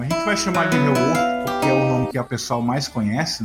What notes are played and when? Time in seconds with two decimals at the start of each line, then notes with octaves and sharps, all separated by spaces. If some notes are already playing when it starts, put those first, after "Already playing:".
0.10 E4
0.54 F#3
0.72 B3
0.95 E4
1.15 F5
1.47 G4
1.62 D#4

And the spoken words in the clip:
A gente vai chamar de rework porque é o nome que a pessoa mais conhece,